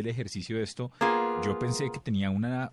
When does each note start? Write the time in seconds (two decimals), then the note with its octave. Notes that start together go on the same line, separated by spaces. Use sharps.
1.01 A#3 B3 F4 G#4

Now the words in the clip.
el ejercicio de esto, yo pensé que tenía una,